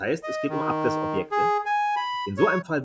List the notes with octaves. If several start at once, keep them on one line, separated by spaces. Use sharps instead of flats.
D#5
D#3
G#4
G#5
B5
C#5